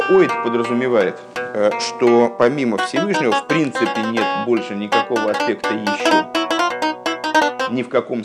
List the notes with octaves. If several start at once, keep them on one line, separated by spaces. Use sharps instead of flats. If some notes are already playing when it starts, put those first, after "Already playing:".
Already playing: B2 G4
A#3
G3
B2
B2
A#3
G3
B2
B2 F#4
E4
B3 D#4
C#4
G3 C4
C4
B2 C#4
C#4
C4
C4
B2 C#4
B3
G3 C#4
D4
B2
C#4
D4
B2 D4
D4
B3
E4
D#4
F#3 E4
E4
F4
B2
D#4
B2 E4
D#4
D#4
B3 D4
C4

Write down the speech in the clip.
«оид» подразумевает, э, что помимо Всевышнего в принципе нет больше никакого аспекта «еще». Ни в каком